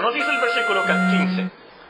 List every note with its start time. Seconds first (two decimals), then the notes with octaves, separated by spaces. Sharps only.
0.20 F5
0.85 F#3